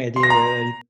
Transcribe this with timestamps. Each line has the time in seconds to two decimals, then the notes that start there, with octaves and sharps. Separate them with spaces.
0.16 C6
0.23 A#6
0.30 A#5